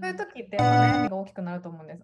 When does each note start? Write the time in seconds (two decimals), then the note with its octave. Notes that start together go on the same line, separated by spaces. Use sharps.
0.59 A#2 B3 D4 F#5